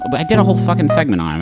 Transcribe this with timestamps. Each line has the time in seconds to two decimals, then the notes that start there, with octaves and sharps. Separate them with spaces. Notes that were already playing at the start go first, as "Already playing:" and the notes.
Already playing: F#5
0.34 A#2 G3
0.90 D#5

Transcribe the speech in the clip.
I did a whole fucking segment on him.